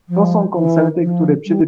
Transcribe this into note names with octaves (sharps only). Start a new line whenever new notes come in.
F3
E3
F3
G3